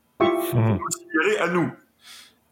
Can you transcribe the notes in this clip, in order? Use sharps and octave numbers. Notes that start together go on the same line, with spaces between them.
E4 F4 G4 E5 C#6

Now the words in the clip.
Vous le signalez à nous.